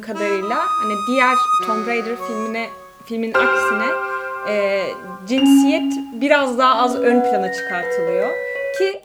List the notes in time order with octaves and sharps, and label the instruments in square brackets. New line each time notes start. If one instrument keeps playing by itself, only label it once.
[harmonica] E4
D#6
F#3
C#5
[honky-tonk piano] G4 C5 F6
[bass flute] C#4 [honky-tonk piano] F7
[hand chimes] E5
C#4
B4
F#5
A#6
G6
C7
B4
C#5
B6
C#5
G6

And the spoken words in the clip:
kadarıyla hani diğer Tomb Raider filmine filmin aksine e, cinsiyet biraz daha az ön plana çıkartılıyor. Ki